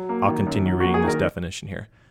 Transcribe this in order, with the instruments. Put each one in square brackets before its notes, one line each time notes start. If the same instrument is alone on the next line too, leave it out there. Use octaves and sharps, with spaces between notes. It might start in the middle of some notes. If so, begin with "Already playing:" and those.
Already playing: [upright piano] F#3
A#3
D#3
F#2
F#3
[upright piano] A#3 [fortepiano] F#4
[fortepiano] G#4
[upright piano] D#3 [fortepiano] A#4